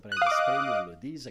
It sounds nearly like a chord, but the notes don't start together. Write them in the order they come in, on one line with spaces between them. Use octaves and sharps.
F#6 D#6 F5 D6 D#5